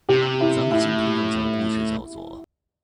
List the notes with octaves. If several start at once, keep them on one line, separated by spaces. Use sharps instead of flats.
C3 G4
E4
A2 E4